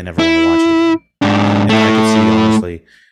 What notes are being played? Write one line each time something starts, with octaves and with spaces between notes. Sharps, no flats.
E4
G#2 D4
A3 E4